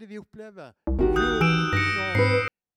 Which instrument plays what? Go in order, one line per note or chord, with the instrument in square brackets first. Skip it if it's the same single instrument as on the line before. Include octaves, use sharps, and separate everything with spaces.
[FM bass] C2
[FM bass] G#1 [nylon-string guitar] D#3 F#4 G4
[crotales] D#6 F#6 G6
[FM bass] E3 [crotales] E6 D7 E7
[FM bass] G2 [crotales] A#6 C#7
[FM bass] G#2 [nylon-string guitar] C4 B4 [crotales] C7